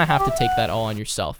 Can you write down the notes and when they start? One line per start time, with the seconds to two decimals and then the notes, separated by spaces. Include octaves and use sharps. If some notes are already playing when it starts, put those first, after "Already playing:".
0.09 G5
0.19 G4
0.29 E5
0.39 F#5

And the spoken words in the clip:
of have to take that all on yourself.